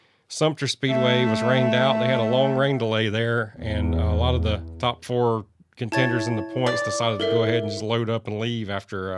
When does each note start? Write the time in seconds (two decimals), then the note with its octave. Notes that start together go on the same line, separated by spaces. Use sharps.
0.89 A3 E5
3.59 E2
5.92 E4 C#5 A5 G#6 A6
6.66 D5
7.20 E4 A4 A#4 E5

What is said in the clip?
Sumter Speedway was rained out. They had a long rain delay there, and a lot of the top four contenders in the points decided to go ahead and just load up and leave after.